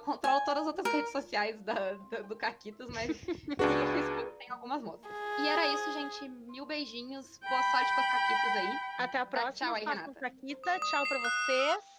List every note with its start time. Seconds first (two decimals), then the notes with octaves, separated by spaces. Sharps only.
0.24 G#5
0.85 A#4
3.59 C#2 D4 F#4 G#4 B4
5.10 G#4
7.44 G5 B5
10.64 D#6
10.82 D#6
11.05 C7
11.25 F#6
11.59 E6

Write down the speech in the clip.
controlo todas as outras redes sociais da, da- do Caquitas, mas meu Facebook tem algumas moscas. E era isso, gente. Mil beijinhos. Boa sorte com as Caquitas aí. Até a próxima. tchau aí, Renata. caquita. Tchau pra vocês.